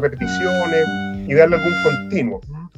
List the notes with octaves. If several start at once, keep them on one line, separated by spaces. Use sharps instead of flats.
F#2 F#5
G2
F#2 F5
G2